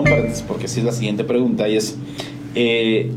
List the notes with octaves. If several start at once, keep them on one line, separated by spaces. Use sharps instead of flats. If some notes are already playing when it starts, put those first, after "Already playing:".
G1 D5 C7 D7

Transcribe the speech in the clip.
un paréntesis, porque sí es la siguiente pregunta, y es eh,